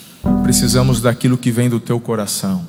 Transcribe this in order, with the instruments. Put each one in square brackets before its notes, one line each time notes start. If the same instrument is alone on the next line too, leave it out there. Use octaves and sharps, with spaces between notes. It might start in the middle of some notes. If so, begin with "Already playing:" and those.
[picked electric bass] E1 G3 B3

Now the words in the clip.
precisamos daquilo que vem do teu coração.